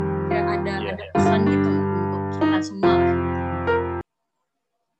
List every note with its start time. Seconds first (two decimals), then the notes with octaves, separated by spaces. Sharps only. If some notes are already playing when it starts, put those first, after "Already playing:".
Already playing: F2 D#3 G3
0.31 F4
1.15 G2 D3 G3 F4
1.26 F4
1.46 D4
2.41 D#4
2.83 F2 C3 F3 F4
3.67 A#4